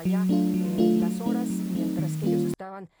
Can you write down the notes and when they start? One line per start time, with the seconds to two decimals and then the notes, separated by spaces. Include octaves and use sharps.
0.05 F#3
0.29 A3 D4 F4
0.54 F#3
0.78 A3 D4 F4
1.02 F#3
1.26 A3 C4 D#4
1.50 F#3
1.75 A3 C4 D#4
1.99 D#3
2.23 G3 A#3 C#4 F4